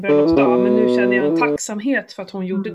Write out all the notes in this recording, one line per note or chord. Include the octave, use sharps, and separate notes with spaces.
D3
E3
C#3
B2
D3
E3
D3